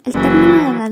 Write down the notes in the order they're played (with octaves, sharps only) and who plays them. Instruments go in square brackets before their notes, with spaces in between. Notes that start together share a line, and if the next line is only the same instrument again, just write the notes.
[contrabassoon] F#1 [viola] E3 F#3